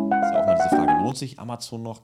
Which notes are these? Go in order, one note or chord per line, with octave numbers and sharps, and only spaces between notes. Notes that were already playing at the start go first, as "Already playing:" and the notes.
Already playing: G#3 C#4 E4
F#5
F5
E5
E5
F#5
A#3 D4 F#4 G5
G#5